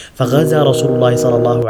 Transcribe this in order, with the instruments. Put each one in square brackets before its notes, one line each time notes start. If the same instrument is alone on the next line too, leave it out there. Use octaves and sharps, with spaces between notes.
[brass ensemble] B2 D#3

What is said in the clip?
فغزا رسول الله صلى الله